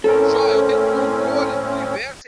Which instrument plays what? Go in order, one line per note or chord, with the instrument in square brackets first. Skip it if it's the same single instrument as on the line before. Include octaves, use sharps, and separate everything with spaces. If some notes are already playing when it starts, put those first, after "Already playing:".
[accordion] A2 C4 C#4 [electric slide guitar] A4 A#4